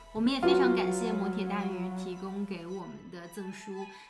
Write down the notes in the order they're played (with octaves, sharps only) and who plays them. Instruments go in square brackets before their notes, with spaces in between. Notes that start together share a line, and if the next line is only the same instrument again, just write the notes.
[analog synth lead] F#3 [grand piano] F4 [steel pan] F#4 B4 F5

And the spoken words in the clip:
我们也非常感谢磨铁大鱼提供给我们的赠书，